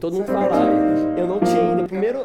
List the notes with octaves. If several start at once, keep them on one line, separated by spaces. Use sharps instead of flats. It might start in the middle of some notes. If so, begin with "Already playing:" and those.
G3 C4
G3 C4
A#3 D#4
F3 A#3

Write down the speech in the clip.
Todo você mundo falava. Eu não tinha ido. Primeiro, é.